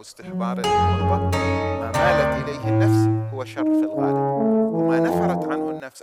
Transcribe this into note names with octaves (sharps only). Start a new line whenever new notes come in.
F#3
F1 F#2 G#4
C#4
C#4 D#4 A4
D2 C3 D#3 C4 D5
A2
D#4
C#3
A3
E3
F2
D#3